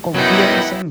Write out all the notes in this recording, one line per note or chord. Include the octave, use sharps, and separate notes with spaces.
F#2 F#3 B3 D#4 E4 F#5 G5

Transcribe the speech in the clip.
confianza en